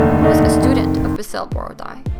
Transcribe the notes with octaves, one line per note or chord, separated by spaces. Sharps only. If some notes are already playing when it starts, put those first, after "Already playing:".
Already playing: F1 D#2 D3 A3 D#4
F1 D#2 D3 A3 D#4
F2 C3 D#3